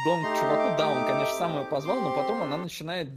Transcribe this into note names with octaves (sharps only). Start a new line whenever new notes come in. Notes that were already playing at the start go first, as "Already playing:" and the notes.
Already playing: A#5
A3 D#4 G4 C6
D6
A3 D#4 G4 D6
C4 G4
C4 G4 C6
D4 A4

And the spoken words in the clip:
дом к чуваку, да, он, конечно, сам ее позвал, но потом она начинает